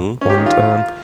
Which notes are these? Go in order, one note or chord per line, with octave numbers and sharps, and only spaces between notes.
C#4
G4
D#3
F4